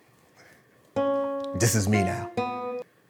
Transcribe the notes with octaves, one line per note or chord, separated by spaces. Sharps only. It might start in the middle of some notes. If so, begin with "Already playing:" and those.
C#4
F4
B3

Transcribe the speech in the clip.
This is me now.